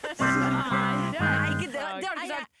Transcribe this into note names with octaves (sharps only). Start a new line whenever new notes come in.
C2 C3 G3 C4
C2 C3 G3 C4
G2 D#3 G#3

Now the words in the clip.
Nei, det har jeg Nei, ikke det, det har du ikke Er sagt.